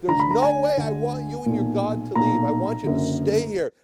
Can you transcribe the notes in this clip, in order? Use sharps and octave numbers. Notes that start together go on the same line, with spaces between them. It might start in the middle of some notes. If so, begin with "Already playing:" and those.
D2 D3 A#5
B5
A#5
G#5
D2 D3
B1 A#2
B1 A#2 A#5
F#1 F#2 D3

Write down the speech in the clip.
There's no way I want you and your God to leave. I want you to stay here.